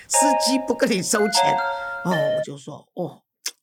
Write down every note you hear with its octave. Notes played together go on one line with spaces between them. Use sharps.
C5 C#5 D#5 G#5 A#5
F5 F#6
C#5 F5 F#5 A5 A#5
F6 G6
D#5 A6 G7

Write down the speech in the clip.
司机不跟你收钱？哦，我就说哦，